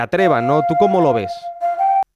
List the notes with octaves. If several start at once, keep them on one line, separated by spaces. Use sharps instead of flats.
F5
F5
G5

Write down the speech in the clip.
atrevan, ¿no? ¿Tú cómo lo ves?